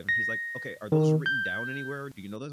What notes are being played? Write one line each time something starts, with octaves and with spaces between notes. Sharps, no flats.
A#6
D#3
G6